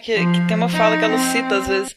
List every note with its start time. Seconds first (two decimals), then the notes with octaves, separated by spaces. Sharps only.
0.15 F3
0.73 D#4
1.09 C4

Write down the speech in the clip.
Que, que tem uma fala que ela cita às vezes.